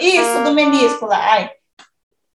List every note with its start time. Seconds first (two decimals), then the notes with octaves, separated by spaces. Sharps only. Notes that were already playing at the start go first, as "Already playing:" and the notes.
0.17 A#3
0.62 D4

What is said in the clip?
Isso do menisco lá. Ai.